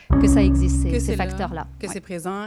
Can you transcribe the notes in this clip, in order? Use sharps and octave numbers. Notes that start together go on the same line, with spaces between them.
C2 F3 C#4